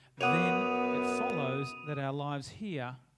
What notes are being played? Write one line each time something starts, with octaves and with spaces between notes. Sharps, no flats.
F#2 B3 C#5 F#5 D6 D#6 D#7 F7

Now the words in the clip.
then it follows that our lives here